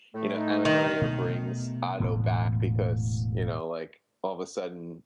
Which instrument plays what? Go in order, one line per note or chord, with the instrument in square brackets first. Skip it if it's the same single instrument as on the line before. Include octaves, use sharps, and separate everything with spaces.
[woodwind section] A2 A3
[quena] D#4
[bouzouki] D#3
[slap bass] B2 A3
E1 A2